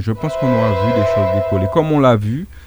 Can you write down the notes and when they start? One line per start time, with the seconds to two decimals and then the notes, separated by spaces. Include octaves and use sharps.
0.19 B4 C5 E5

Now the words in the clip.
Je pense qu'on aura vu des choses décoller. Comme on l'a vu